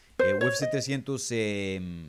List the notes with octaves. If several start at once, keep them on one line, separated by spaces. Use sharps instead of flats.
C5
C#5
D#5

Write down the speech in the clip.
Eh, UFC 300, eh,